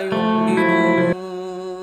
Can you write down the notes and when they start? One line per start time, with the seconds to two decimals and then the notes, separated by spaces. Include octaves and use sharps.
0.12 F3 A3
0.34 E3
0.49 F#3
0.57 F3 E4
0.80 F3
0.98 F3